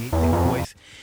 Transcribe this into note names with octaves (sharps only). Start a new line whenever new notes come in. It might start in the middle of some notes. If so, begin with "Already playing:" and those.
E2
F2